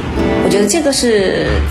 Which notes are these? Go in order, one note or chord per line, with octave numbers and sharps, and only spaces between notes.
G3 B3 E4 A4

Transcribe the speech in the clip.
我觉得这个是。